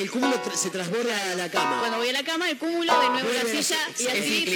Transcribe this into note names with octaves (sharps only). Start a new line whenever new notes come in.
C#4 F#4 B4
B3 D#4 F#4
F#3 B3 G#4 B4 D#5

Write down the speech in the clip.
el cúmulo tr- se transborda a la cama. Cuando voy a la cama, el cúmulo, de nuevo Vuelve la silla si- y así